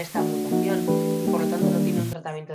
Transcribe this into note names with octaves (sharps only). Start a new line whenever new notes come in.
A3 D4 F#4
F3 A#3 D#4 F#4
E3 A3 D4 G4 B4
G3 A#3 D#4 G4
D#3 G3 A#3 D4
A#2